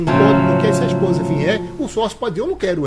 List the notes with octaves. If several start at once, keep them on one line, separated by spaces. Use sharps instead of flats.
A2 C#3 F3 F#3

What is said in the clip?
não pode, porque aí se a esposa vier, o sócio pode dizer: eu não quero